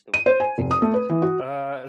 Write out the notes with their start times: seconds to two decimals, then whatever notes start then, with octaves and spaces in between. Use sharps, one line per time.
0.14 D#7
0.26 C5
0.40 G#5
0.58 F1
0.71 D#6
0.82 A3
0.94 B4
1.10 E3
1.22 F#4